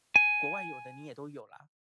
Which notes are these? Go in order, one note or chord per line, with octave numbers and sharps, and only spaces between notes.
G#5